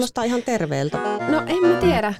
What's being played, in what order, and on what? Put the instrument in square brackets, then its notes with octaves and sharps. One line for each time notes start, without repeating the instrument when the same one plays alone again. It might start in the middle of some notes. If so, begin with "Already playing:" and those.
[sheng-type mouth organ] B3 F#4 G#4
[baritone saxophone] G#3 [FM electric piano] D#5
[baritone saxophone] A#2 [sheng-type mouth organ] F4 A#4 F5
[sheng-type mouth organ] B5 D#6
[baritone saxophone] B2 [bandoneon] A#3 D5 F6
[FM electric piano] D#2 F3 G6 [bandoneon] E4 F5 [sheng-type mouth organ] D6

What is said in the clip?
musta, ihan terveeltä. No en mä tiedä,